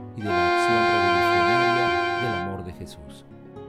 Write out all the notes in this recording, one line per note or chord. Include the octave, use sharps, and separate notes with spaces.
F4 G5